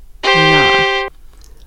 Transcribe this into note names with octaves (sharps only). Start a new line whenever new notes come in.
G4 C5